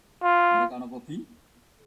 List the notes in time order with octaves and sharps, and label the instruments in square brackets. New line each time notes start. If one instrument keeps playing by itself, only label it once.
[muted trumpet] F4